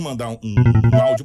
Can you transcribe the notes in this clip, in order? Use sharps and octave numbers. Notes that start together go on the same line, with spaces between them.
B2
A#2
A2
A#2
B2 E5